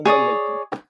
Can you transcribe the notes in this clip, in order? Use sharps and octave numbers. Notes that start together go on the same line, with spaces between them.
G#4 C#5 D5 D#6